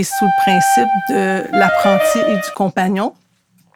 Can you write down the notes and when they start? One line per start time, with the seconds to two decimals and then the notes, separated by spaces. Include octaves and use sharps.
0.12 G5
1.54 F5
1.68 D#5
1.84 D5
2.00 D#5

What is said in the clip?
est sous le principe de l'apprenti et du compagnon.